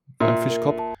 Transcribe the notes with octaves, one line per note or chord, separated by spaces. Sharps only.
A#2 E5
A#4
A5